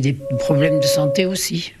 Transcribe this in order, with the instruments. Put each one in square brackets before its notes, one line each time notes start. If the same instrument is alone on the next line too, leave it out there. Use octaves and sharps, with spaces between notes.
[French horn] C#5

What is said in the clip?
des problèmes de santé aussi.